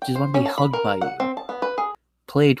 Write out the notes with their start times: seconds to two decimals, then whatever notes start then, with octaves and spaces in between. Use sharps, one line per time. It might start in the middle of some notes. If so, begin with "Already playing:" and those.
0.02 G5
0.15 C5
0.34 C#4
0.46 A5
0.58 B5
0.73 A#4
1.01 F#5
1.20 C4
1.37 A5
1.49 B3
1.62 B4
1.78 G#4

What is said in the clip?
just want to be hugged by you, played